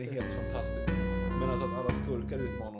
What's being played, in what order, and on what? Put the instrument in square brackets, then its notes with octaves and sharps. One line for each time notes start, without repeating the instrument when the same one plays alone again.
[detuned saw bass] A#1 [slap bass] G2 [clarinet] C#5
[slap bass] F#2 E3 [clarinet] B4
[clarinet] F4
[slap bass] C#2 G2 C#3
[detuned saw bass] B1 [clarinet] B4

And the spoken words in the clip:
är helt fantastisk. Men alltså att alla skurkar utmanar